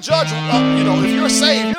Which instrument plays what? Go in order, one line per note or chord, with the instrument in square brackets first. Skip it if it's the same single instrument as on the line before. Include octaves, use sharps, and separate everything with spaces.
[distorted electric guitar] D#3
[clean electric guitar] C4 D5
[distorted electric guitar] A3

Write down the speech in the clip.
judged, uh, you know, if you're saved, you're